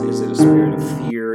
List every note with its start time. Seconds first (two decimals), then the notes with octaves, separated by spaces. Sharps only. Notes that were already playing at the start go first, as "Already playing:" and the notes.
Already playing: A#2 G3 C4 D#4 G4
0.38 F1 D#2 D3 D#3 G3